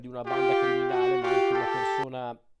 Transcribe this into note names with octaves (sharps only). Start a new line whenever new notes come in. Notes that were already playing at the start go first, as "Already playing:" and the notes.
F4 G4
F#4
F4 G4
G4 A4